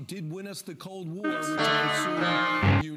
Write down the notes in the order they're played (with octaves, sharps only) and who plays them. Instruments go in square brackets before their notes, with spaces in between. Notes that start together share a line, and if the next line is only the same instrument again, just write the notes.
[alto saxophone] D#4
[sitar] D3 A3
A#2 F3
[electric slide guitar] G2 C#3